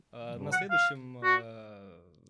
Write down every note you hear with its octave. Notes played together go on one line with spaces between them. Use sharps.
F#5
F5
F#4